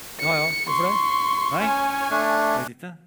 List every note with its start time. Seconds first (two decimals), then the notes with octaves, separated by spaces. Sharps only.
0.20 C#7
0.68 C6 C#6
1.59 C#4 C#5 G#5
2.10 A3 D4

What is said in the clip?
Ja, ja. Hvorfor det? Nei, jeg vet ikke.